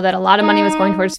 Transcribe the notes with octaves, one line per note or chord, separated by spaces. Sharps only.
D#4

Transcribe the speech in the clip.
that a lot of money was going towards